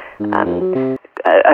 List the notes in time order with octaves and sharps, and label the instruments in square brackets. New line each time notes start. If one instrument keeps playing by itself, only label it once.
[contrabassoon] G#2
F2
F#3
C3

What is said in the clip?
um, a,